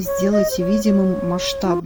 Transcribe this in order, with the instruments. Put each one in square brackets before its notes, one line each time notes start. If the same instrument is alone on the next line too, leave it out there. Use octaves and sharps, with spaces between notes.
[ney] C#5
D#5
C5
C#5
C#5
F4